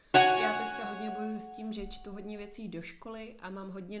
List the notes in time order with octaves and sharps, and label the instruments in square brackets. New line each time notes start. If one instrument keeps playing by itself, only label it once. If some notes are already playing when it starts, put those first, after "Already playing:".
[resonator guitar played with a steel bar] F#4 C#5 F#5 G#5